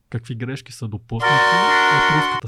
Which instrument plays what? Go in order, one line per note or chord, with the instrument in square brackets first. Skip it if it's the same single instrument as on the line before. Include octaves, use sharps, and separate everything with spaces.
[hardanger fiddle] F#4 C6 [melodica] A#4 [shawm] D5
[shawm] D4